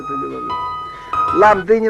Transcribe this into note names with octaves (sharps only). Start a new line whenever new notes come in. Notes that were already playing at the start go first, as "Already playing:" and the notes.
Already playing: D#6
B5
D#6
E6
F#6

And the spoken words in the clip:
это говорю. למדני